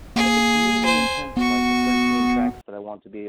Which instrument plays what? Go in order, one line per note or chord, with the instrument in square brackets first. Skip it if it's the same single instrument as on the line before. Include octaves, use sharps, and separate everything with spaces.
[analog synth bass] A#3 [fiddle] G#4
[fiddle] C5 G#5
[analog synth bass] B3 [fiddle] F#4 C#6